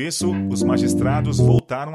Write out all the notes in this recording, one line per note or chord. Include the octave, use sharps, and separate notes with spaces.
G2
F3 B3 D4 F4
E1
B2 A3